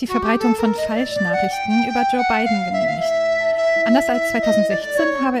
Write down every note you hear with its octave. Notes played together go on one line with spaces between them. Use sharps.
F#4
G4
A4
A#4
D#5
D#5
D5
D5
F#5
G5
G5
G5
F#5
F5
E5
F5
E5
E5
E5
E5
D#5
D5
C#5